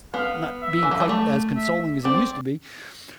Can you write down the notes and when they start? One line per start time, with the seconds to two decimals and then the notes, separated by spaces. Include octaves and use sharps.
0.13 B3 F5
0.62 E5
0.83 E3
0.91 F3
1.00 G3
1.09 A3
1.56 E5
2.04 C4 D5